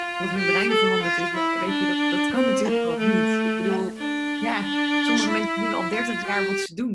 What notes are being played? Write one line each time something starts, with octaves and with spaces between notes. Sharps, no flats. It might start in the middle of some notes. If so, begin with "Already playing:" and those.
Already playing: F4
G4
A4
F4
E4
D4
C4
A#3
A3
D4
D4
E4
F4
G4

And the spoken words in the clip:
dat hun brein veranderd is. Maar weet je, dat, dat kan natuurlijk gewoon niet. Ik bedoel, ja, sommige mensen doen al 30 jaar wat ze doen.